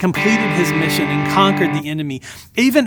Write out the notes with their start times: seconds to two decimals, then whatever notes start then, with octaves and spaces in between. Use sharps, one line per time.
0.16 D3 G3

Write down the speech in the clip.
completed his mission and conquered the enemy, even